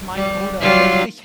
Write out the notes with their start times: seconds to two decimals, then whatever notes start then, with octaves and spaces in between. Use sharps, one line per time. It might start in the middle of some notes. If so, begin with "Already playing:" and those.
0.15 G3
0.61 F#3 G3 F4